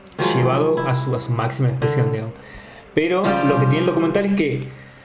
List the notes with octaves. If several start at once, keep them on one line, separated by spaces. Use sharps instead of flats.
D#3 F3 F#3 G#3
E4
D3
C#3 F3 G3 F4 G4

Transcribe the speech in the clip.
llevado a su, a su máxima expresión. Pero lo que tiene el documental es que